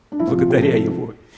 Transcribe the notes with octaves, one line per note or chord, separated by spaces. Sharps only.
D4
E4
C3 F3 F4
F4
G4
C3 F3 A4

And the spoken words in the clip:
благодаря его.